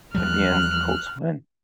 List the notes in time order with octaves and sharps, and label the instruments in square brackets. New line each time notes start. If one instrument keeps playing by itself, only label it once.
[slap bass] E2 F3 G3 [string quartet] F6 F#6